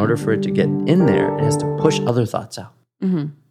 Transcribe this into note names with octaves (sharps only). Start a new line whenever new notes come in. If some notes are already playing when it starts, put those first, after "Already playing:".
Already playing: D3 D4
G3
D3
D4 G4 A#4
A4
D3 A4
A4
G3 A4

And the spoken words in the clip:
order for it to get in there, it has to push other thoughts out, mm-hmm.